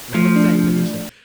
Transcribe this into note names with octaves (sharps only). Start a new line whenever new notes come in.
F3 A3
D4